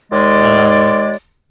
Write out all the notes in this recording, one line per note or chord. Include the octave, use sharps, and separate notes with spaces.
D#2 G#3 D5